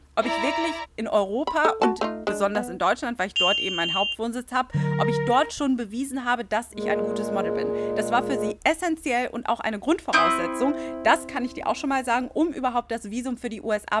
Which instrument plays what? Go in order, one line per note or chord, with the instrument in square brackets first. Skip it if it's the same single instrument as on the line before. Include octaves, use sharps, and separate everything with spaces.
[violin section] E4 D5 A#5
[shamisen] B5
A4
F#4 A5
A3 D#4 F4
G#3 D4
B3
[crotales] F7 G7
[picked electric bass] D3 F#3 [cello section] A#4
[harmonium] A#2 G#3
[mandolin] C4 E4 D#6 G6